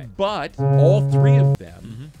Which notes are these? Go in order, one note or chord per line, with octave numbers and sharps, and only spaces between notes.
C#3
C#3